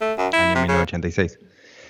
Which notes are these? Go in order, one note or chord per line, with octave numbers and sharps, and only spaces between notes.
A3
F#2
E4
C3
C#3